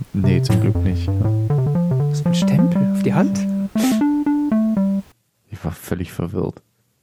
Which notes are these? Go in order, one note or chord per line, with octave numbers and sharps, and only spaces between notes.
C3
A2
F2
F2
G2
A2
D3
C3
D3
F3
C3
D3
F3
G3
F3
G3
A3
C4
A3
D4
D4
A3
G3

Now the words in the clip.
Nee, zum Glück nicht. Ja. Was für ein Stempel? Auf die Hand? Ich war völlig verwirrt.